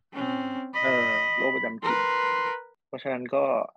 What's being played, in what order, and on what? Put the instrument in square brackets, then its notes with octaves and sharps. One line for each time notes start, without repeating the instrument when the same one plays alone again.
[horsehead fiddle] C4 C#4
[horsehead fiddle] D#5 [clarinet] B5
[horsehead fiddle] A#4 B4 [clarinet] C6